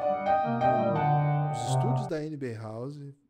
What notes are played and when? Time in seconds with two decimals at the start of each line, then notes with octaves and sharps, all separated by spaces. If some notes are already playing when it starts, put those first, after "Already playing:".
Already playing: D5 D#5 F#5
0.08 G3
0.26 D#5 G5
0.43 A#3
0.61 A3 D#5 G5
0.78 G3
0.90 D#3
0.96 D3 F#5 A5
1.66 C3
1.82 C3